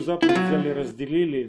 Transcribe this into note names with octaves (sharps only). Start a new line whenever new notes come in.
E4
F4
F#3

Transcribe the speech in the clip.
заповедь взяли, разделили